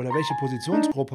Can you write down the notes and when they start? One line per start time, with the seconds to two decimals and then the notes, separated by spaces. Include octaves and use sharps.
0.10 A#5 C6 A6
0.30 G#5
0.72 D4 D#4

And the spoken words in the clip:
oder welche Positionsgruppe